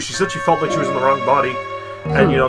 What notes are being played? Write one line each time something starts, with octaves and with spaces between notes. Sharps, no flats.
C#5 G6 A6
G3 F4 D#5
D#2 A#4 F#5